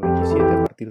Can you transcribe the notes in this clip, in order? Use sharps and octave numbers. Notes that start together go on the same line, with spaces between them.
F2 G4
A4
E3
G4